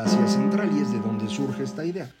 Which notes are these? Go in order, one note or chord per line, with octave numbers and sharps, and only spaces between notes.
F3 G3 G#3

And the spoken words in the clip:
Asia Central, y es de donde surge esta idea.